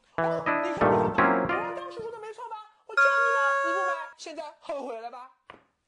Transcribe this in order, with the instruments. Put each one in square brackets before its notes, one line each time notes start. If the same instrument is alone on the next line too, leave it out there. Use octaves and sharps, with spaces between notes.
[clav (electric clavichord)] E3
D4 E4 D#5
G2 A#2 D#3 G3 A3
F#3 A#3 C4 C#4 E4 F4
F4 D5 D#5
[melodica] C#5 [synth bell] F6